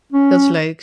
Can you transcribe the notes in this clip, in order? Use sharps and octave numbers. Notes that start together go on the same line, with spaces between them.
C#4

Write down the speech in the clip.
dat is leuk.